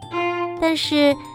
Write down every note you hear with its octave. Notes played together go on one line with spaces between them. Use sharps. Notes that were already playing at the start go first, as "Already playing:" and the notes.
F4